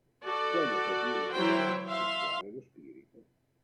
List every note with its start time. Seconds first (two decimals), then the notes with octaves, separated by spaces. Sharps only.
0.25 F#4 A4 D5
1.32 E3 F#3 E4 C5 G5
1.86 E5 F5 C6